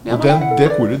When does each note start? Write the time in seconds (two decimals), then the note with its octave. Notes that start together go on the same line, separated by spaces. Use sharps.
0.12 E4
0.29 E4 G5
0.41 F#5
0.51 A4
0.66 C#5
0.70 B4 D5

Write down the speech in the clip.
ja, Og den, det koret